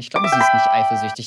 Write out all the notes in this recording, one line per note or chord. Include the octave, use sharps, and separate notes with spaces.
D6
E5
G5
B5